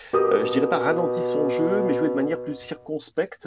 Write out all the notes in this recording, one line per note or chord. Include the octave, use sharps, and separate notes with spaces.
B2 G4 A#4 D#6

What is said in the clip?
je dirais pas ralenti son jeu, mais jouer de manière plus circonspecte.